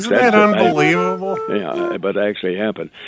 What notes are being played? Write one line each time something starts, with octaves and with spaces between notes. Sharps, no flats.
F#5
D#5
F5
F#4
A4
A4
F4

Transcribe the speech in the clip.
Isn't That's that a- I- unbelievable? yeah, but it actually happened.